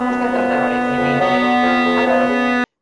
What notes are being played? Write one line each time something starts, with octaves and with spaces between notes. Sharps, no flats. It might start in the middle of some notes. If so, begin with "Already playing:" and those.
Already playing: B3
F#2
F3
D3
F2
F2
F#3 B3
D3
F2
F2
F3 B3
C#3